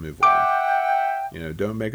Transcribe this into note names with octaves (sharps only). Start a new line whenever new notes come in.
E5 F#5 G5 D6